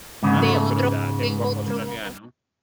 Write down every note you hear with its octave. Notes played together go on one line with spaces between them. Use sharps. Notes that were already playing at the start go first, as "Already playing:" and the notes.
G#2 C#3